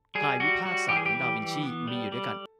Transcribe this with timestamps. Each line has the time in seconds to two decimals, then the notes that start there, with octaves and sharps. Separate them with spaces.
0.15 G3 G#4
0.40 G3 F#4
0.65 G3 F#4
0.89 E3 G4
0.97 G#4
1.06 G4
1.14 G3
1.38 E3
1.63 B3
1.87 G3
2.12 G3